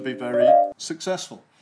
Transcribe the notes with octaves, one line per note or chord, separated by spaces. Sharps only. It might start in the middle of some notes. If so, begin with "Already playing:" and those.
Already playing: D4 G4 C5
D5
D#5
D5 F5